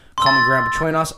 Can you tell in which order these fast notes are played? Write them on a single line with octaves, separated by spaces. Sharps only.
C6 E6 A6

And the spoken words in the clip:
common ground between us.